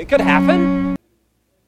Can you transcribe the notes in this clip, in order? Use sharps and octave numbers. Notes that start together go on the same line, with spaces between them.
F#3 C#4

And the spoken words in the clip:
It could happen.